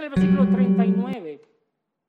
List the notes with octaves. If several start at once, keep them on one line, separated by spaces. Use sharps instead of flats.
F#3 G3